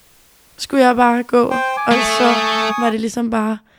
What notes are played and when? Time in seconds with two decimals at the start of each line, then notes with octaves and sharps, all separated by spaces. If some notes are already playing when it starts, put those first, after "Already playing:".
1.51 C5 G5
1.77 G#5 D6
1.91 A3 G#5 C#6 D#6